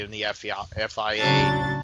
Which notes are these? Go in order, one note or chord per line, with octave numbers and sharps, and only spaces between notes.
A2 C#3 F#3 D4 A6